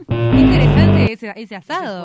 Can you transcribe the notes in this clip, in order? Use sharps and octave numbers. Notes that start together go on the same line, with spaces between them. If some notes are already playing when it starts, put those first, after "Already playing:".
A#2
G#1 C4
D3
G2